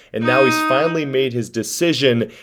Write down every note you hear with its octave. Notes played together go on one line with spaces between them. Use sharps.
D#4 D#6